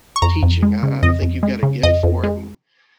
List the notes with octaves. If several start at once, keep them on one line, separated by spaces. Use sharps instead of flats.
C#6
F2 A#5
F2
G#3
C#3
F2 D#5
F2
G#3
C#3
F2 D#5
F2
G#3